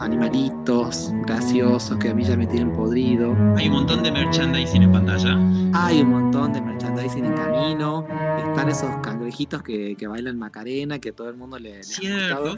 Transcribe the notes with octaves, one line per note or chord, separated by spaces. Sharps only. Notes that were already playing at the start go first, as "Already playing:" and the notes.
Already playing: D#2 D#3
E2 E3
A2 A3
B2 B3
A2 A3
G#2 G#3
F#2 F#3
E2 E3
A2 A3
G#2 G#3
E2 E3
D#2 D#3
E2 E3
F#2 F#3
F#2 F#3
F#2 F#3
B2 B3
A2 A3
B2 B3
D#3 D#4
D#3 D#4
C#3 C#4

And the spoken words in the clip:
animalitos graciosos que a mí ya me tienen podrido. Hay un montón de merchandising en pantalla. Hay un montón de merchandising en camino. Están esos cangrejitos que, bailan Macarena, que a todo el mundo le, Cierto,